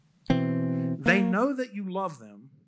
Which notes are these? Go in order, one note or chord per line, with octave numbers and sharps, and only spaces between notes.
B2 E3 C4
A#3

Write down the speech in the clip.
They know that you love them